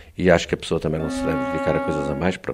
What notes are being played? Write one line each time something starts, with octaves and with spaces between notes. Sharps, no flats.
C4 C#4 D#5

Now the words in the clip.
e acho que a pessoa também não se deve dedicar a coisas a mais para